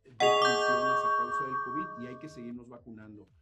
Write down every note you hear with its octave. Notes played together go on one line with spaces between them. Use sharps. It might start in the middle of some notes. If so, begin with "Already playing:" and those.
G#4 D#5 F#5 C#6 F7
D6 G6